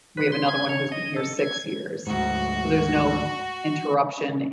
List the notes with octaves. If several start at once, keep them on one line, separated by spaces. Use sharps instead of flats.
B4
C6
G#6
C#5
D#5
A4
G#6
D2 G#2 F#4